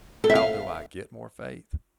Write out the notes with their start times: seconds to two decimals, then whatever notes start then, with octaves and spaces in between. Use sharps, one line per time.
0.24 A4
0.30 E5
0.35 F5